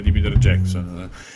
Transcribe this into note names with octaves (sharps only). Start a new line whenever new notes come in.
F2
E2
D3
B2
F#2